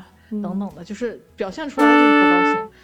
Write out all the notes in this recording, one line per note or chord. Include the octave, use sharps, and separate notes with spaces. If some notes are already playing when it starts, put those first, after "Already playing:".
D4 A4